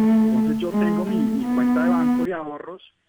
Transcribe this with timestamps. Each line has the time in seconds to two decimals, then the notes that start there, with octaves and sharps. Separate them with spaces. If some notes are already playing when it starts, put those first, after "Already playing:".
Already playing: A3
0.72 G#3
1.08 A3
1.43 B3